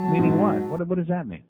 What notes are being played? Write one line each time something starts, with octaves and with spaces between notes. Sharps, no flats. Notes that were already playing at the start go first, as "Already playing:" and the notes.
Already playing: F#3 A5
G#2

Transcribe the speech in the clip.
Meaning what? What what does that mean?